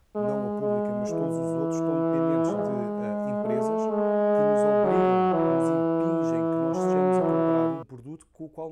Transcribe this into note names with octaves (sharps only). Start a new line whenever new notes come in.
G#3
G#3
E3
G#3
A3
G#3
F#3
E3
F#3
E3